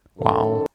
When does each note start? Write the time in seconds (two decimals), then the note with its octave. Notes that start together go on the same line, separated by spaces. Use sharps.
0.18 F#2 D#3 A4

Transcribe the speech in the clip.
Wow.